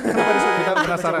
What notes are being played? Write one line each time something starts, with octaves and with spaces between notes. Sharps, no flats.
G#4 A#4 B4 D#5 F#5 G#5